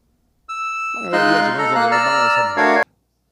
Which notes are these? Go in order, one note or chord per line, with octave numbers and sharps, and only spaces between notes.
E6
G#3 D#4 F4 D#5 C6 F#6
A4 A#5
A#3 F5 F#6
D5 A#5 E6 F6
A3 D4 F#4 A#4 C#5 F5